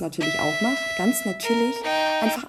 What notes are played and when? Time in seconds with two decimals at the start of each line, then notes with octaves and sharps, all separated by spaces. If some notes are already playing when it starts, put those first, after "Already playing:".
0.20 E5
1.42 A#4
1.83 D#4 G5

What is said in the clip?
natürlich auch mache, ganz natürlich einfach